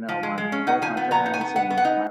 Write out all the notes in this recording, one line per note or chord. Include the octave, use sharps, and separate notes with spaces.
F3
G#3
G#3
C#4
D#4 F#5
F3 G#5
B3
B3 A#5
D#4
G#5
B3
B3 F#5
B3
F#5
D#4